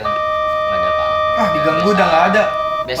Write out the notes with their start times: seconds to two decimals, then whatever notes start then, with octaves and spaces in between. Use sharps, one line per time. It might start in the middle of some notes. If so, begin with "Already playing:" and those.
0.05 D#5 D6